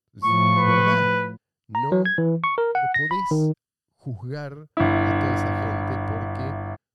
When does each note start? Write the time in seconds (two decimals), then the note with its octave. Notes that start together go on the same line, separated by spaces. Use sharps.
0.22 A2 F3 C#6
0.57 B4
1.75 A#5
1.92 F#3
2.05 G#6
2.18 E3
2.44 C#6
2.58 A#4
2.75 F#5
2.94 A#6
3.11 B5
3.31 D#3
4.77 G1 E4